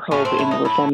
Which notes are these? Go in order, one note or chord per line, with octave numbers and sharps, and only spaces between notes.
A2 F#3 A3 C#4
C4
E4
D#4
A2 F#3 A3 E4